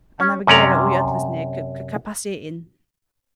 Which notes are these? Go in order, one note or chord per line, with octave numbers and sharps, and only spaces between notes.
C#4
F#2 C3 C#4 D5 A#5